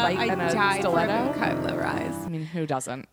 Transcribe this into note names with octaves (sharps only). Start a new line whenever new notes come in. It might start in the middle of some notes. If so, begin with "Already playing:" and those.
Already playing: F#2 C#3 E3
F#4
G4
F#2 C#3 E3 F#4
G#4
G4
F4
F2 C3 D#3 E4
D#4
D4
F2 C3 D#3
G2 E3